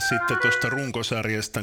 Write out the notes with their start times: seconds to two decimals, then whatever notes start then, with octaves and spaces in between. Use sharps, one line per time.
0.01 G5
0.11 F5
0.20 F4
0.30 F#4
0.40 B4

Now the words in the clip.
sitten tuosta runkosarjasta,